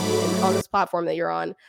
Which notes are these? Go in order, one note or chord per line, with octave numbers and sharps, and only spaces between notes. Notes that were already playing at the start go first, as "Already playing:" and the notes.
Already playing: G#2 F#3 A3 B5 D6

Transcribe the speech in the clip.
in, on this platform that you're on.